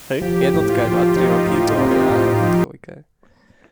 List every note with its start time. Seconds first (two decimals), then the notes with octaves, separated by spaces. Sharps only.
0.22 F3 G4
0.54 A2
0.69 F4
0.84 F3
1.16 F3 D#4
1.47 A2
1.79 C4
2.10 A2
2.40 F3